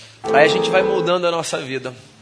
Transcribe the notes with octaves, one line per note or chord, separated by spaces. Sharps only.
E3 A3 C4 G4 A4
G#4 A#4
C5
A4 B4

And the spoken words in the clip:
Aí a gente vai moldando a nossa vida.